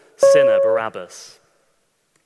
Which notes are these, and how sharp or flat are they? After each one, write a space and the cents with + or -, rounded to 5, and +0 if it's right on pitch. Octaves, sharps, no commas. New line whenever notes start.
C#5 -10